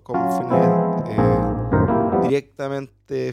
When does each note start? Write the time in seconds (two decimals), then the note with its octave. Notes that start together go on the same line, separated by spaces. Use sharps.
0.14 F#3 C#4 F4
0.50 E3 F3 G#3 B3 C4 E4
1.18 A#1 G#2 A#3 C4 G#4 A#5
1.71 C2 F#2 A2 D#3 A#4 C5
1.88 A#3 E4 G4
2.12 F3 G3 B3 E4